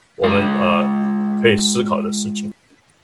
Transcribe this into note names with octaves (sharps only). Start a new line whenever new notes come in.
G#3 F4 F5